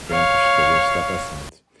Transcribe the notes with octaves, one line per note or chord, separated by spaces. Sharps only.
C#5 F5